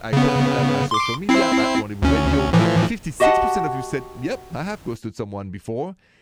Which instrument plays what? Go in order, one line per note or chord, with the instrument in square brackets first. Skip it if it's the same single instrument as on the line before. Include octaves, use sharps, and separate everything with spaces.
[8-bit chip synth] C#3 B3
C6 D6
C4 E4 C7
D2 C#4
A2 E3 F3
[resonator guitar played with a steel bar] F#4 G4 D#5 F5 F#5 A5